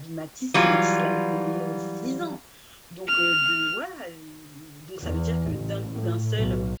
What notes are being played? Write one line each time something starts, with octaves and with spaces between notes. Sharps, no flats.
E3 F#3 G3 F4
F6
E2
A1
A2
B1